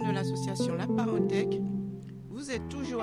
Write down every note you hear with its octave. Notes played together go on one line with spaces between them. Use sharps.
C3 F3 C4 A4 A5
B3 B4
A3 A4
F4
G3 G4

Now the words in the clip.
de l'association La Parenthèque. Vous êtes toujours